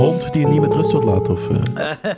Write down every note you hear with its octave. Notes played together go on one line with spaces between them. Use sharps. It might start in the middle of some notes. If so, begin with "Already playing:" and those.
Already playing: C#3 G#3 B3 B4 F#5
A2 F3 G#3 A4
G#4
A4
G#4
A4
G#4
C#3 F#3 A3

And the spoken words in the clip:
hond die je niet met rust wilt laten. Of, eh